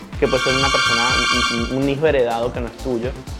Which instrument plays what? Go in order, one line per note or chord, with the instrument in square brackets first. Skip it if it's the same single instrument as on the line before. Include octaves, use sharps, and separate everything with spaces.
[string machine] C#6 D6 F6 G6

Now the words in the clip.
que puede ser una persona, un, hijo heredado que no es tuyo,